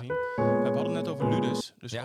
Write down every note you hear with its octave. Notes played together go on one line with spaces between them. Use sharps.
B4
A#2 G#3 B3 C#5
A#2 G#3 B3